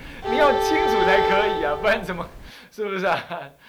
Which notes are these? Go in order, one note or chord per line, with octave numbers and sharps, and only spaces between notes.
G4 A4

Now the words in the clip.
你要清楚才可以啊，不然怎么是不是啊？